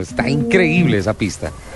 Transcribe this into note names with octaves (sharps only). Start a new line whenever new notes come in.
B3
A#3
A#3
D3 F3